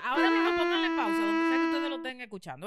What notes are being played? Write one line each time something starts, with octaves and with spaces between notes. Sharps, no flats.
E4
F4
E4
E4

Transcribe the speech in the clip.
Ahora mismo pónganle pausa, donde sea que ustedes lo estén escuchando.